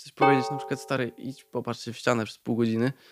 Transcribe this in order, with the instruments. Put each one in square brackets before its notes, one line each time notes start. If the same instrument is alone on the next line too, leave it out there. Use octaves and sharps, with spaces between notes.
[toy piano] G4 A4 C#5 G5 A#5 D#6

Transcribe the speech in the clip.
coś powiedzieć, na przykład stary, idź popatrz się w ścianę przez pół godziny